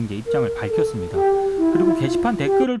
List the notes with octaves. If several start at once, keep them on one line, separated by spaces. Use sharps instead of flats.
A#4
A4
G4
E4
F4
E4
F4
G4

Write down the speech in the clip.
이제 입장을 밝혔습니다. 그리고 게시판 댓글을